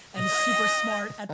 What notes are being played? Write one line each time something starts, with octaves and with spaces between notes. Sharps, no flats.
D#5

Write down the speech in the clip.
and super smart at